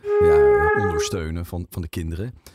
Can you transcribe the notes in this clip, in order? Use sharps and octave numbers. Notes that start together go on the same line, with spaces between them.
G#4